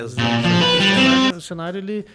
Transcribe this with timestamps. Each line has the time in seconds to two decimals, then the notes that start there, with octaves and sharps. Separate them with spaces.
0.18 A#2
0.44 F3
0.61 B4
0.80 G3
0.97 C4